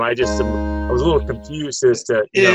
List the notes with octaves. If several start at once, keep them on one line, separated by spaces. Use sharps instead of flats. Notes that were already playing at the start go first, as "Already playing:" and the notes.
C#2 G#3 D#4 C5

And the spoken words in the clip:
I just am, I was a little confused as to you know.